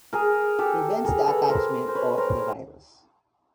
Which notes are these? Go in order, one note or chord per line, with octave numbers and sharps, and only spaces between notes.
G#4 A#4
G4 A4
G#4 A#4
A4 B4
A#4 C5
C5
B4 C#5
A#4 C5